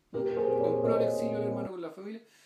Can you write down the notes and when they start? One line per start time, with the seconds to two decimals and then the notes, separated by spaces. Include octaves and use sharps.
0.13 A#2 G4 A#4
0.37 G#4 C5
0.48 C4
0.60 A#4 C#5
0.83 A#2 C5 D#5
1.19 C4